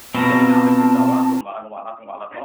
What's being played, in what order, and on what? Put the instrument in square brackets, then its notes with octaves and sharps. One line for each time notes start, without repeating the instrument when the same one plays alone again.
[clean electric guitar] B2 [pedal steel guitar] C4 F4 A#5 [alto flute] A5